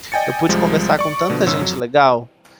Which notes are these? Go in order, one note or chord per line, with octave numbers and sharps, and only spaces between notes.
D5 D#5 G5 G#5 A6 C#7
C2 F3 G3 G#3
D5 C#6
B2 D3 F3
G#2 C#3 C#5 E6
F2 F#3